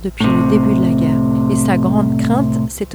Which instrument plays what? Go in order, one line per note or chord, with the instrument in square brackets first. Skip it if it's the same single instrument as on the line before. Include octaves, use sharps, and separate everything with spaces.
[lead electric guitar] A2 C3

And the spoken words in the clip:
depuis le début de la guerre. Et sa grande crainte, c'est